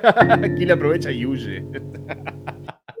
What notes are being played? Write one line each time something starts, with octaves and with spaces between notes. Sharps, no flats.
G1 C#3 F3 A6 A#6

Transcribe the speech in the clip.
Aquí la aprovecha y huye.